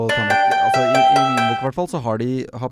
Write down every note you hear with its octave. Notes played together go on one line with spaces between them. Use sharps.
D4
G5
G5
E5
G5
E5
G5